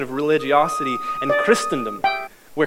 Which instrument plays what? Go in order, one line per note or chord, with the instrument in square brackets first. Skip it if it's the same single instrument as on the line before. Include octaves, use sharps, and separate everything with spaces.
[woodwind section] D#6
[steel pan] D5
[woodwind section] G4 G#4 E5 [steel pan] G5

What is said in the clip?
of religiosity and Christendom, where